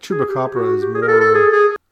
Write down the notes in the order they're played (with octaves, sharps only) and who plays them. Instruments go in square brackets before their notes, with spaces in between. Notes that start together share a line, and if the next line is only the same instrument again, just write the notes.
[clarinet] G#4
G4
F#4
G4
G#4
A#4
A4
A4
G#4
G#4